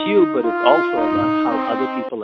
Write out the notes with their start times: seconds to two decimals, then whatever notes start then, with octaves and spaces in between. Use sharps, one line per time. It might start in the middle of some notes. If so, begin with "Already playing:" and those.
Already playing: D#4
0.43 F4
0.97 D#4
1.50 C4